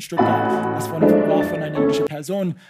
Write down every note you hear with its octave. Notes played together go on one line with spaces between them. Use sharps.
A1 F#4 B5 A6
F3 F#3 G#3 A3 D4
A6
D2 C#4 A4 C#5